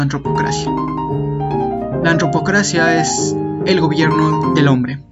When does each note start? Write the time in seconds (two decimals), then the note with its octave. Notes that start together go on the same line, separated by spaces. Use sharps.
0.24 D#2 D#3 G#3 A#5
0.35 A#5
0.46 G#5
0.66 C2 C3 D#3 A#5
0.77 C6
0.88 C6
0.97 A#5
1.08 D2 D3 G#3
1.40 G5
1.50 C2 A#2 G3 G#5
1.60 G5
1.71 F5
1.81 D#5
1.91 D2 C3 F3 C5
2.02 D5
2.13 D#5
2.23 F5
2.34 G2 D3 G3
2.76 C2 A#2 G3 G5
2.86 F5
2.97 G5
3.07 G#5
3.18 G#2 D#3 G3
3.59 G2 F3 G#3
4.01 D#2 D#3 G#3 A#5
4.11 C6
4.22 C6
4.32 A#5
4.43 F2 C3 F3 C6